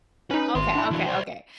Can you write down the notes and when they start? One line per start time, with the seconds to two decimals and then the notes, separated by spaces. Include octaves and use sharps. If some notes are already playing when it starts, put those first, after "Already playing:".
0.31 C#4 D#4 B4
0.55 G#1 E5 C6
0.75 D4 E4
0.91 E3 F#4
1.06 C5 D5